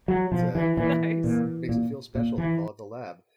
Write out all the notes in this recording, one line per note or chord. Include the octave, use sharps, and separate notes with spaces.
F#3
B2 F3
E3
A#2 E3
A#2
A#2
A#2
E3